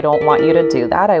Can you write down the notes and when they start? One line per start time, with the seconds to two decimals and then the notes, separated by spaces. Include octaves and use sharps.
0.13 A#4
0.21 G#4
0.30 A#4
0.39 E4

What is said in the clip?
don't want you to do that. I